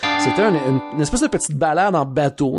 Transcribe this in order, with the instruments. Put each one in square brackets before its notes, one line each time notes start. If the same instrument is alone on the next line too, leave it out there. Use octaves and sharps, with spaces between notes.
[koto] B3 D4 G#4 D5 F5 G5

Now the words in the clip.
c'était une, une- une espèce de petite balade en bateau.